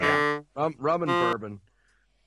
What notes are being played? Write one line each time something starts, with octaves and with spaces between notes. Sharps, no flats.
D3
F3